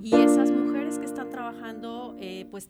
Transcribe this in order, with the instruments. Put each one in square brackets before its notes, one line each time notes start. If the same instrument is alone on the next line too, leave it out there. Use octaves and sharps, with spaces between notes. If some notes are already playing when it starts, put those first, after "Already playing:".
[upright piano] A#3 D4 F4